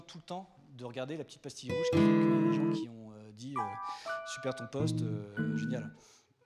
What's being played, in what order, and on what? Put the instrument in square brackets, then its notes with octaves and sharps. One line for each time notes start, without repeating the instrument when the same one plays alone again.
[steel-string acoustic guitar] B4
[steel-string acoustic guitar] D3 E3 G#3 [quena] E4
[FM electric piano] G5 G#5 B5 D6
E5 D6 F#6
A#2 E3 D#4
D#3 A3 A#3 F#6